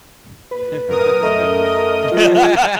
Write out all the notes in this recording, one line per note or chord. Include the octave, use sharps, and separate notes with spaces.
B4
F#2 A#4 D#6
A3 D#5 A#5
F3 F#3 F4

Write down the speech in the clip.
y de padres e hijos.